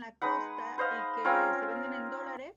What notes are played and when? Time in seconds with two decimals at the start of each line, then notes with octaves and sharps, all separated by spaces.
0.22 G#3 D#4 B4 F#5
0.78 B4 C5 D#5 F5
1.25 C4 C#4 F4 A#4